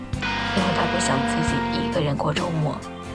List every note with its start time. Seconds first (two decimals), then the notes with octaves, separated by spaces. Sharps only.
0.23 A#3 B4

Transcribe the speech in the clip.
因为她不想自己一个人过周末。